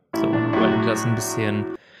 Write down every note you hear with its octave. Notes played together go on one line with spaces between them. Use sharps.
A1 E4
D4
A2 F#3 E4
F#4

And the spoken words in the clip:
So, und dann wollten die das ein bisschen